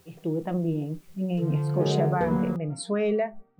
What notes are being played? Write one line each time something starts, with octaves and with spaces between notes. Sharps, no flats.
D3 F3
F#2 G#3
D2 G2 F#3 A#3 B4